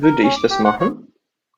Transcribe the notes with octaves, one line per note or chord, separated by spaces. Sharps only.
A#4
C#4
D6
G4
F#5
C#5